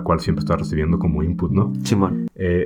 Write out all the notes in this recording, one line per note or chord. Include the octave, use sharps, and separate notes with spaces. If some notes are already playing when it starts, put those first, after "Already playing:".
Already playing: F3 D4
D#3 G#3 D4
F3 G#3 D4
C3 G3 D4
F3 A#3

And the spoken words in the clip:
cual siempre estás recibiendo como input, ¿no? Simón. Eh,